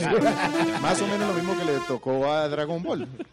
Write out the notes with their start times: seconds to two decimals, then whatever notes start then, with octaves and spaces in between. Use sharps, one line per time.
0.21 D4
0.54 E4
1.20 F4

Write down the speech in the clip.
claro. Más o menos lo mismo que le tocó a Dragon Ball.